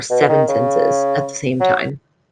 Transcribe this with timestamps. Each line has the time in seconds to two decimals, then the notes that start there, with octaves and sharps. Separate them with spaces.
0.11 B2
0.29 D#3
0.48 C#3
1.60 F#3